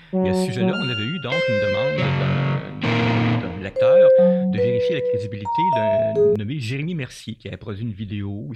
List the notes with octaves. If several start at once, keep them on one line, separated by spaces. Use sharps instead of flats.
F#3
F#3
F6
C5
C#3 F#3
A#2 D#3 A#3 C4
C5
F#3
B4
A#5
E5
G#4